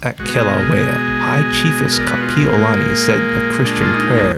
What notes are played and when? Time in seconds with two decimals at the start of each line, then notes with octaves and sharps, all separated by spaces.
0.20 B2 G#3 F#4
0.34 G#4
0.48 A#4
0.63 G#4
0.77 G#4
1.92 A#4
2.00 D5
2.07 B4
2.15 F#4
2.21 F4
2.36 A#3
2.50 A#2 G#3
3.65 D4
3.82 F4
3.94 D#4
4.16 D4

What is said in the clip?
at Kilauea, High Chiefess Kapi'olani said a Christian prayer